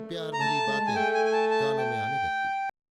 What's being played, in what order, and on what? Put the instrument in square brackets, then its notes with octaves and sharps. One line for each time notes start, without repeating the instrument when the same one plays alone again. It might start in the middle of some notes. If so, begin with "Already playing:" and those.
Already playing: [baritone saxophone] A3
[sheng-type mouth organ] A#5
[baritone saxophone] A3 [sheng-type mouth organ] A5
[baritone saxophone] G#3
[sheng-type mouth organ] G#5
[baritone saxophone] A3 [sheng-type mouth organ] G5
[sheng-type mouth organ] G#5
G#5
A5
A5
G5